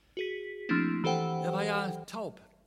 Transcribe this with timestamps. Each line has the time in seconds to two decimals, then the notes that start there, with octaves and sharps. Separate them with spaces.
0.17 F#4 G#4 B6
0.69 F3 A3 A#3 C4 D4 E4
1.04 E3 G4 A4 C5 F#5 G5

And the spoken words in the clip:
Er war ja taub.